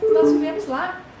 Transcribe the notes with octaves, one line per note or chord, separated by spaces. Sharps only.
A4
G#4
A4
D4